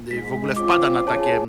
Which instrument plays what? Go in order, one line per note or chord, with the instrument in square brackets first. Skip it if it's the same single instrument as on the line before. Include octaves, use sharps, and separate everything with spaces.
[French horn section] G#2 G#3 [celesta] B6
[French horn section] C4 C#4 F4 [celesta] D6
[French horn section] F4 G#4 [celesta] C#5 A5